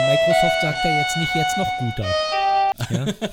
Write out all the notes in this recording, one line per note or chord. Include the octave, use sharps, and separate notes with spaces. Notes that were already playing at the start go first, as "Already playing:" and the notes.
Already playing: E5
F#5
F#5
D#5
G4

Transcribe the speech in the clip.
Microsoft sagt ja jetzt nicht jetzt noch guter. Ja?